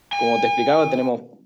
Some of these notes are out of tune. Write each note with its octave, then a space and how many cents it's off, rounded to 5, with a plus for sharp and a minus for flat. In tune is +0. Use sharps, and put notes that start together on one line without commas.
G#5 -40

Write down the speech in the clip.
como te explicaba, tenemos